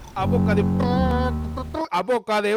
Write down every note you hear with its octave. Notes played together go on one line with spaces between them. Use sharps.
F#1
D#2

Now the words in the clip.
A boca de. A boca de.